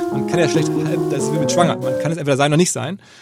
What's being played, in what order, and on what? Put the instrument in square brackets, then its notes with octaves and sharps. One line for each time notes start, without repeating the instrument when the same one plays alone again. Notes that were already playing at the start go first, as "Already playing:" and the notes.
Already playing: [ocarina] E4 [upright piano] F4
[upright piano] G#3
F4
[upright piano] D#3 [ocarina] G4
[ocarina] F#4
[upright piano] D#3
[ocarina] F#4
[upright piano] F4
[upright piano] A3 [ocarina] G4
[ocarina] C5
[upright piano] B2
[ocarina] C#5
[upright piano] F#3
[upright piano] D4 [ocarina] C5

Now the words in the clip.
Man kann ja schlecht halb, das ist wie mit Schwanger. Man kann es entweder sein oder nicht sein.